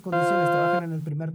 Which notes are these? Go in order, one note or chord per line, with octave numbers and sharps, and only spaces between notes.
F4 C5 F5